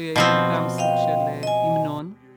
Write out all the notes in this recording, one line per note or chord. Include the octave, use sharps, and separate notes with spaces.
B2 F3 C4
D#5 F5 G5
D#5 G#5